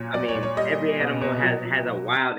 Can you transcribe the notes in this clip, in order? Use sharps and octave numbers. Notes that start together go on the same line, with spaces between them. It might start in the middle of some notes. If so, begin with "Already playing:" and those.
Already playing: A#2 F#3 C#5
F#3 D5
C#5
A#2
C#5
G3 D#5
G3
B2
B2
F#3
F#3
F#3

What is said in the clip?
I mean, every animal has has a wild